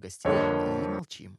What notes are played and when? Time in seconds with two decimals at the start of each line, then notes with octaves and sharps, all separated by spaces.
0.25 F2 D3 G3 A#3 C#5 D#5